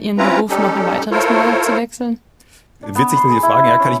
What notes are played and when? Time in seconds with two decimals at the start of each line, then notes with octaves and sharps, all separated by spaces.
0.18 C4 C#4 E4 F4 B4 A#5
0.50 G3 C#4 D#4 G4 A4
1.11 E4 F4 A4 A#4 C5 C#5
2.83 D4
2.95 B3
3.17 C6
3.29 G#4
3.43 E4
3.67 E4
3.80 C#4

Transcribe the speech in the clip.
Ihren Beruf noch ein weiteres Mal zu wechseln? Witzig, dass Sie fragen. Ja, kann ich